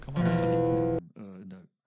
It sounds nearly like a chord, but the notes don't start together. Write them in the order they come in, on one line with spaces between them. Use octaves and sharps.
F3 B2 E2